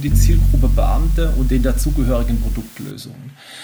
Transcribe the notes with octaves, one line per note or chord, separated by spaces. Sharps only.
F#1 A3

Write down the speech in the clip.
die Zielgruppe Beamte und den dazugehörigen Produktlösungen.